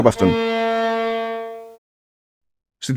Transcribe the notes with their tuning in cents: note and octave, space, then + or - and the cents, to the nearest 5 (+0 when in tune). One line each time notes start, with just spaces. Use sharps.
A#3 -45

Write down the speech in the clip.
από αυτόν. Στην